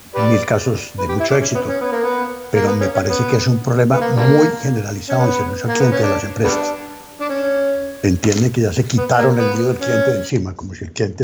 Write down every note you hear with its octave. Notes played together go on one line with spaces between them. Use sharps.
G4 B4 D5
B4
G4
E4
D4
C#4
B3
C#4
B3
A#3
B3
A#3
B3
C#4
C#4
B3
B3
A#3
D3 G3 A#3
C#4
B3
A#3
B3
C#4
D4
G3 B3 D4
D4
C#4
B3
A#3
B3
C#4